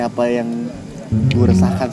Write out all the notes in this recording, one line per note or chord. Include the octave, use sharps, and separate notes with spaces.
A2
C3
G#2
F#2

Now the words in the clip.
apa yang gue resahkan